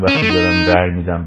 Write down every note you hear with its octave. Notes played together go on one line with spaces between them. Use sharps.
C#4
D#3
A3
D#4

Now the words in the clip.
وقتی دارم رأی میدم